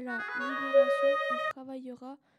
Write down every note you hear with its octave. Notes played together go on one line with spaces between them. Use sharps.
F#4
G#4
B4
C#5
D#5
C#5